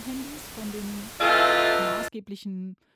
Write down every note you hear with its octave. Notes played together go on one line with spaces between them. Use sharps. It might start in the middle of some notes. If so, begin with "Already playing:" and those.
C3 E3 A3 F4 A4 D#5